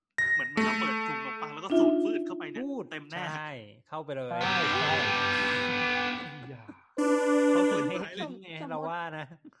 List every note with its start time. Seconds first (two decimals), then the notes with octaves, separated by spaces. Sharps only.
0.18 A#6
0.57 A3
1.70 D4 D#4 F4 E5
4.41 B3 G4
6.98 D4 B4